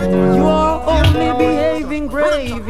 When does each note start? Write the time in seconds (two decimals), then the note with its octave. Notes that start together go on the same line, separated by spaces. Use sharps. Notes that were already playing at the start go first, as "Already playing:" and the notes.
Already playing: F#2 F#3 C#4
0.12 C#3
0.37 G#4
0.63 B3
0.89 C#3
1.14 B3
1.39 B4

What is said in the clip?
You are only behaving brave.